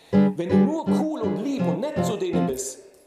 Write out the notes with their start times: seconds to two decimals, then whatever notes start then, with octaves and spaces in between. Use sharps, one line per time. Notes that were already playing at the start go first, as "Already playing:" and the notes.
0.13 D3 G3 D4 G#4 B4
0.49 D3 G3 D4 G#4 B4
0.86 D3 G3 D4 G#4 B4
1.23 D3 G3 D4 G#4 B4
1.59 C3 F3 C4 F4
1.96 C3 F3 C4 F4
2.33 F3 C4 F4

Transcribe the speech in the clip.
Wenn du nur cool und lieb und nett zu denen bist,